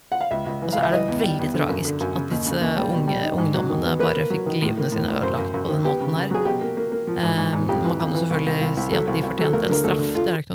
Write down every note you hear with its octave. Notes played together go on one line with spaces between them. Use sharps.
F#5
F5
C#2 E5
C#2
E3
C#2 F5
E5
E3 D#5
E2
G3
E2
D3
F#2
D3
F#2
C#3
D#2
C#3
D#2
G3
B2
G3
D#4
G#2
F#3
D#3
B3
A#3 B4
A#3
F#3
D#3
A2
A#3
A2
A2
F#2 C5
F#2
F#2
D#3
B3 G4
C#3
C#3
F#3 G#4
B2 G4
A#3
A#3
A#3
F3
G#2
G#2
G#2
F2 G4
E3
F2
E3
C2
C2
C2
C2
F#3 A4
C2
C2
F#3 A4
D2 A#4
D3 A#4
D2 A4
D3
A3 F4